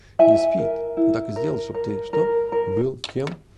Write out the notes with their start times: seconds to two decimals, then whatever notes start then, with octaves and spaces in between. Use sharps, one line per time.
0.19 E4 E5 G#5
0.58 A#4
0.97 E4
1.36 A#4
1.74 A#4
2.13 A#4
2.52 A#4